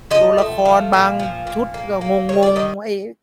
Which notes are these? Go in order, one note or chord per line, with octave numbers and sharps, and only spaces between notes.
F3 D#5
A3
F3
A#2
F3
A#2
A#3
A#3
D#3 C#5
D5
D#3 D#5